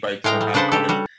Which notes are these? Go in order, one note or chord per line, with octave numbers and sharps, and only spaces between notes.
A2 G#3 F5 G5 A#5
G3
C#3 D4 B4 C5 F#5 A5
G4 A4
G3 F#4